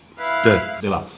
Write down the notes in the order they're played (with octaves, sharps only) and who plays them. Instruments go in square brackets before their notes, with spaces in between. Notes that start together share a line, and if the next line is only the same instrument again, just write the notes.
[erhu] E4 [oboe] B4 [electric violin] F5